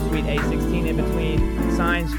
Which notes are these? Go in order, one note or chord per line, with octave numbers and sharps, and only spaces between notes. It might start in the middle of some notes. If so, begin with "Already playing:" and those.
Already playing: D#2 D#3 G#3
D#2 D3 G3 B3 D4
F#2 D3 F#3 A3
A#2 F3 A3 C#4 F4